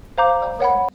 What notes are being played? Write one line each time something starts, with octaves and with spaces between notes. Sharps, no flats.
C5 F5 A#5 D6 G6
C#5 F#5 B5